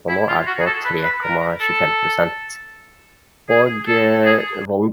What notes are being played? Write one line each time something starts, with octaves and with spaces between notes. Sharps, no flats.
E4
F4
F#4
G#4
A4
B4
B4
A#4
A4
G#4
A4
G#4